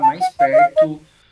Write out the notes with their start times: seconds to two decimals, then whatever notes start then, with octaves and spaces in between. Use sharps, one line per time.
0.02 A5
0.21 F#5
0.39 F5
0.52 D#5
0.59 F5
0.76 D#5